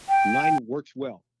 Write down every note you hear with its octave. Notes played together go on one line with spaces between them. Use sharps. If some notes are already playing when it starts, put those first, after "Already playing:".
G5